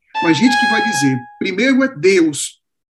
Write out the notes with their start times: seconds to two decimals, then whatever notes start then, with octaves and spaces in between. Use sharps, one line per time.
0.15 A5
0.48 G#5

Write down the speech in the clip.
mas gente que vai dizer: primeiro é Deus,